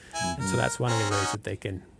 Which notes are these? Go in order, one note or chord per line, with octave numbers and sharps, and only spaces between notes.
E4 G#5
A#4
C4 C#4 A#5
C#4 D#4 F#4